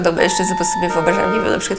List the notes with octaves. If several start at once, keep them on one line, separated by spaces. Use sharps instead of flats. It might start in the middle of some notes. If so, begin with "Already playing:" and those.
A5 A#5
D#4 A#4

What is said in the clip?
do mężczyzn, bo sobie wyobrażam, nie wiem, na przykład